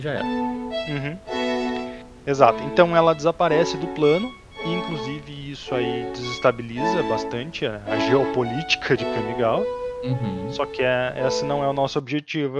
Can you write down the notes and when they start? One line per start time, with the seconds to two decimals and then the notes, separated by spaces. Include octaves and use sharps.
0.17 B3 A4 A5
0.72 E5
1.27 B3 F#4 A4 E5
2.37 A3 E4 A4
2.92 E5
3.47 C#4 F#4 A4 B5
4.02 C#6
4.57 A3 C#4 A4 C#6
5.67 C#4 F#4 A4
6.22 C#6
6.77 A3 C#4 E4 A4 A5
7.88 C#4 E4 A4 E5
8.42 F#5
8.97 B3 F#4 A4 E5
9.52 B4
10.07 C#4 A4
10.62 A4
11.17 A3 E4 A4 B4